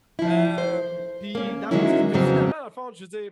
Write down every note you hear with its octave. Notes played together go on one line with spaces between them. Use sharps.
F3 E4
C5
A#3 C#4
D#3 F#3 G#3 A#3 C#4 E4
F2 G#2 C#3 F#3 B3 C4